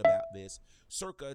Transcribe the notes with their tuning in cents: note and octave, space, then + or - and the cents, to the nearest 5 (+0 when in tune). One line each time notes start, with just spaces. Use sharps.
E5 +10